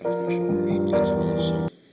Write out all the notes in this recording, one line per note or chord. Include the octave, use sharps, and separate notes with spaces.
F3 A#4 D5
F3
G2
G2
E2 A#4 D5
E3
E3